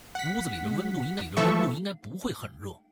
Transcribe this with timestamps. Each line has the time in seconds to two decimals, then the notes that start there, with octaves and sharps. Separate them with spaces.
0.15 F#5 B6
1.37 E3 F3 A3 A4 E5 C#6